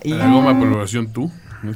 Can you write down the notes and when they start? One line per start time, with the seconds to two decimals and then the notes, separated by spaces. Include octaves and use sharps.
0.21 C4
0.41 C#4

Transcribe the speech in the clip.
Y, A la goma población tú.